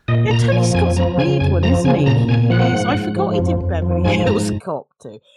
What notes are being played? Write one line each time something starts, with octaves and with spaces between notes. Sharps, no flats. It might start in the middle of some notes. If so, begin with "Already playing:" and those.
A#2 D#5
A#2 A#5
F3 G#5
F2 G#5
F3 A#5
C#3 G#5
F2 G#5
F3 A#5
C#3 G#5
A#2 A#5
A#2 G#5
F3 F#5
G#2
G#2
F3
F2
F2
F3
G#2 G#5
G#2 A#5